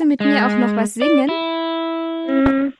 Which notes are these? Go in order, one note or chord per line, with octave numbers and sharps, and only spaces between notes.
G#3
D5
E4